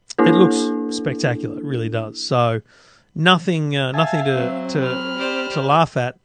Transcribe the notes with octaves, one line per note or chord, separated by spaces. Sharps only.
A#3 D4 E4 A4
E5 F5 G#5 A5
F#3 C4
B5 F6
G4 C5 D5